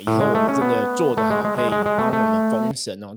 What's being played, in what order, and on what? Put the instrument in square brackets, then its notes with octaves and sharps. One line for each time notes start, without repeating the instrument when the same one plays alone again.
[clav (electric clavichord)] A2
G#3
A3
C#4
B3
A3
G#3
G#3
G#3
G#3
G#3
A3
A3